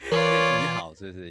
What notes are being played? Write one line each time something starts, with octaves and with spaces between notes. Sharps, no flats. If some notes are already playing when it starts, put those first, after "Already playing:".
E3 F4 A#4 C#5 D5